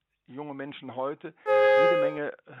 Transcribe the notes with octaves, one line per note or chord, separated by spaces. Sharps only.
G#4 C5